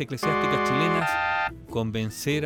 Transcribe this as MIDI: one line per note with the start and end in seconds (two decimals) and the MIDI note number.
0.23 0.99 56
0.23 0.99 66
0.23 0.99 74
0.23 0.99 84
1.01 1.47 75
1.01 1.47 77
1.01 1.47 79
1.01 1.47 81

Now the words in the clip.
eclesiásticas chilenas convencer